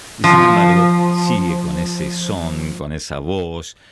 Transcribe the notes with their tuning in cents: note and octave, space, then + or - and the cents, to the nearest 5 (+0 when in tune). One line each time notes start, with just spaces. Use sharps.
F3 +0